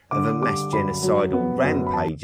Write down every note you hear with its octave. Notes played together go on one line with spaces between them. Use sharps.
D3 D6
G3 D6
F#2 B5
F#3
B3
F#2
B5
A5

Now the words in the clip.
of a mass genocidal rampage